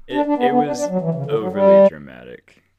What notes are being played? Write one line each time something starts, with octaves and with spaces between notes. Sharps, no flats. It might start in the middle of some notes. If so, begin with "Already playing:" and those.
D4
D4
B3
B3
D4
D4
F#3
E3
C#3
D3
F#3
G3